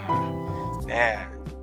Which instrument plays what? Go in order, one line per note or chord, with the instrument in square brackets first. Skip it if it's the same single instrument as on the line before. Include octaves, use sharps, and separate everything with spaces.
[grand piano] C3 E3 B5